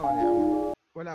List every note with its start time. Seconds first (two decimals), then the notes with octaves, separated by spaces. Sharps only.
0.03 D4 F5 G#5
0.20 F4 G#4 D5
0.35 D#4
0.52 G#4 D5